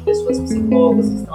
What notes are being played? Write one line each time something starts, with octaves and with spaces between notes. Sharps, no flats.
G#4
C4
A3
C4
G#3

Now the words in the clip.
pessoas psicólogas que estão